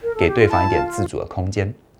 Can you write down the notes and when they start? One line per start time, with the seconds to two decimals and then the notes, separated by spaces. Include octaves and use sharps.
0.02 A#4
0.15 A4
0.26 G4
0.38 F4
0.50 E4 A5
0.68 F4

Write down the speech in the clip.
给对方一点自主的空间。